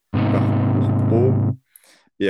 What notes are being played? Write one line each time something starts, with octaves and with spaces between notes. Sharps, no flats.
G#2 C3 B3 D#4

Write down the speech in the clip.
parcours pro et